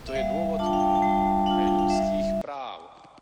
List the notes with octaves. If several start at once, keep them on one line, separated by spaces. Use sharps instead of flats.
E5
G3 F5
D4 F4 A5
G5
F5
G5
A5
G3 G5
D4 F4 F5
G5
F5
G3 E5